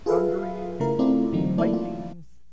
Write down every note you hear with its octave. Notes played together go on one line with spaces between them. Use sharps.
F4 G#4 A4 B4 E5 F5
C#3 A3 E4 A#4
A3 C4 E4 F4 A4 D5
D3 E3 F#3 A3 C4 D#4
A3 A#3 E4 A4 D5
F4